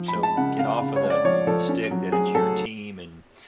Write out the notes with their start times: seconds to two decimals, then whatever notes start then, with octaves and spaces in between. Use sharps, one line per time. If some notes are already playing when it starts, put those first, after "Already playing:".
Already playing: F3
0.08 B5
0.15 G#3
0.23 A5
0.37 C#3 F#5
0.59 C#3 F5
0.81 C#3
0.96 C#5
1.03 G#3
1.10 D5
1.25 F3 C#5
1.47 F3 A4
1.69 C#4
1.91 F#3
2.12 F#3 G#4
2.35 F#3 A4